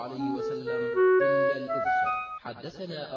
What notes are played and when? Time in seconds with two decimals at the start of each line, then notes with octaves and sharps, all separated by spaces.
0.15 C#4
0.37 A4
0.65 A#4
0.95 F#4
1.20 C#5
1.68 E5
1.85 F#5
2.06 D#6